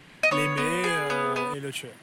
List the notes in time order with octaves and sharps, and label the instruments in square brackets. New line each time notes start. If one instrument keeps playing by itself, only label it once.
[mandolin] D#5
B3 C#5
B3
G#4
B3
B3